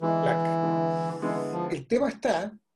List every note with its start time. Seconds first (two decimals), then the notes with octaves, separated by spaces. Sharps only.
0.01 D3 E3 G#3 B3 E4
0.62 D3 G#3 B3 E4
1.22 D3 E3 G#3 B3 E4
1.52 F3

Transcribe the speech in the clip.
Black. El tema está